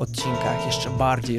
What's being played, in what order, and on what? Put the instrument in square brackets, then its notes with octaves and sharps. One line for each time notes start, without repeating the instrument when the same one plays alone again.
[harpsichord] E2 C4 [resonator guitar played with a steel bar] A3 [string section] A#4 E5 [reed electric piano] B5